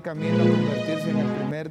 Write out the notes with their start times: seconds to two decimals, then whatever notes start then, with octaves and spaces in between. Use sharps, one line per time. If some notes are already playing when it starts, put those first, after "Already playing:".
0.14 A#2 F3 G#3 B4
0.58 D#5
1.01 B2 G#3